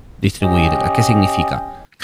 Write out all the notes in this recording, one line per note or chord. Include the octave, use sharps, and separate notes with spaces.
C#4 G4 D#5